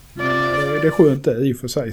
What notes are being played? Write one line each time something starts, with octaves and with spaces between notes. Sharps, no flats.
F4 D5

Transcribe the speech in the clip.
Men eh, det det är skönt det i och för sig.